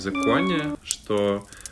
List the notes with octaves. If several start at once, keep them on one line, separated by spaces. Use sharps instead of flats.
D4
C#4 D6
C#6
D4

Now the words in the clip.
законе, что